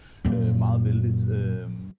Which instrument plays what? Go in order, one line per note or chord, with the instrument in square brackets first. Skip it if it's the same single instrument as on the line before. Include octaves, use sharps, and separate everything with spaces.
[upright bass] F#2 A#2